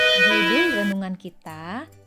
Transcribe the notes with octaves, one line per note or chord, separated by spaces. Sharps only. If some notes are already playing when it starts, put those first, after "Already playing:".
Already playing: B4 D#5
E4